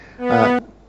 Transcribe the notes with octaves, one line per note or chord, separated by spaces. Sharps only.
B3